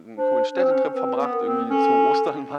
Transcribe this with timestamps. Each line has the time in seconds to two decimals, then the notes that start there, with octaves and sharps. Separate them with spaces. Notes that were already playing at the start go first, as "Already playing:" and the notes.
0.17 D4 C5
0.55 C#4 C5
0.63 C4
0.72 C#4
0.94 C4 B4
1.19 B3
1.32 A#4
1.44 C4
1.70 C#4 A4